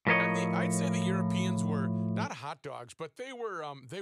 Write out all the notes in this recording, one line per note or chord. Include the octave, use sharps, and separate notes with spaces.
A2 F3 A#4 B4 C#5 D#5